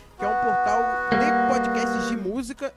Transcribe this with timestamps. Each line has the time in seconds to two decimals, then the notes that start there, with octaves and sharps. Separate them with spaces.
0.19 B3 F#4
1.12 G3 A#3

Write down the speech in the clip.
que é um portal de podcasts de música.